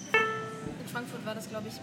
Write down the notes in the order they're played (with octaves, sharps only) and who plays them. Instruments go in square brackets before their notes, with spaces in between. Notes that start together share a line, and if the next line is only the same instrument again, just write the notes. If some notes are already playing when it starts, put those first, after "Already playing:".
[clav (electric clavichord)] A4